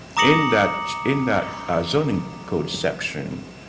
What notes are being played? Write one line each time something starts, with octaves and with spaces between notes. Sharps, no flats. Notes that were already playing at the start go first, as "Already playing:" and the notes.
A#5 D6 D#6 A#6 C#7 F#7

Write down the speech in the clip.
in that, in that uh, zoning code section.